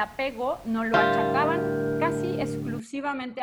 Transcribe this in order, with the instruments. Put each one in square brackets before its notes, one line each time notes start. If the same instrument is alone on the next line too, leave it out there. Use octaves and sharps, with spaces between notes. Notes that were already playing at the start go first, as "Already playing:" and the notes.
[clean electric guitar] A2 D3 E5 [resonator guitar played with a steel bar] G3 [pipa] F4 [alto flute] A#4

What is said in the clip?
apego no lo achacaban casi exclusivamente